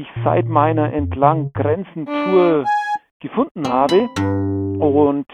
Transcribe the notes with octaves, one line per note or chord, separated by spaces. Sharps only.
A#2
F2
C#3
G#2
D4
G#5
C4
B5
G2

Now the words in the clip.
ich seit meiner entlang Grenzentour gefunden habe. Und